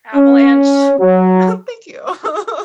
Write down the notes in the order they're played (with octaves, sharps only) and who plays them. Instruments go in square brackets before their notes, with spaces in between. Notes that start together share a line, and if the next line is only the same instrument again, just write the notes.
[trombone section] C#4
F#3